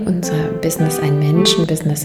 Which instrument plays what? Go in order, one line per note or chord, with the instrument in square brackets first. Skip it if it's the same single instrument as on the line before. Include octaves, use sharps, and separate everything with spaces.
[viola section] A3 [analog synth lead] C4
[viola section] B3 [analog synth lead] G4
[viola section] A3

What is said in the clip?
unser Business ein Menschenbusiness